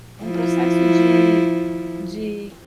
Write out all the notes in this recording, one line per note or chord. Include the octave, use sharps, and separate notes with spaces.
F3 E4